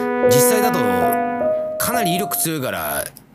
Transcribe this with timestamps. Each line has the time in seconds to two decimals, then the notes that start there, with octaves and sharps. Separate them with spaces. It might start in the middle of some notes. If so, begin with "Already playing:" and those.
Already playing: B3 G#4
0.23 B4
0.62 F#5
1.02 F5
1.41 D#5
1.93 F5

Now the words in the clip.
実際だとかなり威力強いから、